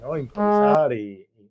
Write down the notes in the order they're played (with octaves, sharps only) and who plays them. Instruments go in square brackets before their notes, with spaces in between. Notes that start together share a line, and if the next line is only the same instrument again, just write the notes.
[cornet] G#3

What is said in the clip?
¿no? Improvisar y,